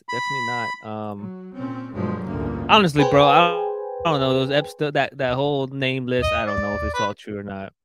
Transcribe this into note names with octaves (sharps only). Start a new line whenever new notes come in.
B5
F#3
A#2 C4 C#4
G2 B2 D3 F3 F#3 G#3
A1 D2 G2 A#2 A#3
G#4 B4 C5 G5 G#5
D#5
D5
B4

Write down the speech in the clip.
Definitely not. Um. Honestly, bro, I, I don't know those episodes. That that whole name list. I don't know if it's all true or not.